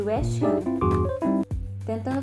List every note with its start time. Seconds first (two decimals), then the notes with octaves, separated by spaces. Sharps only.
0.22 A#2
0.41 D4 D#4 G4 G#4 D5 E5
0.66 C4 E4 F4
0.81 E2 G2 F#4 G#4 C6 D6
1.05 C5 C#5
1.22 G3 C4 D#4 E4